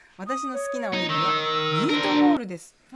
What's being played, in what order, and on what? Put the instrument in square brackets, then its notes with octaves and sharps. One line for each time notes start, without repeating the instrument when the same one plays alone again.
[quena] D#6
C#5
[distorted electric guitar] D#4
[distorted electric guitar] D#3 [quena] E6
[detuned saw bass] D4 [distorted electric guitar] A#4 C5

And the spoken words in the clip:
私の好きなおにぎりはミートボールです。